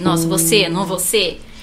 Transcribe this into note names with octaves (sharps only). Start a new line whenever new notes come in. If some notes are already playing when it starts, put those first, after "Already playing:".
E3